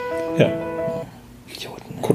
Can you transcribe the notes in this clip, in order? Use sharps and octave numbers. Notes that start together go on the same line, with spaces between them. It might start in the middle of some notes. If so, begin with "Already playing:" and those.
Already playing: B4
E4
E3
A3
B4
E4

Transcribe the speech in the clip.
Ja. Idioten.